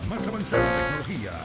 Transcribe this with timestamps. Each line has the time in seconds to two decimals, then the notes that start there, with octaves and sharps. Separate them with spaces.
0.17 C2
0.53 A#1 A#2 F3 C#4 D5 F5 F#6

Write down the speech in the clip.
más avanzada tecnología.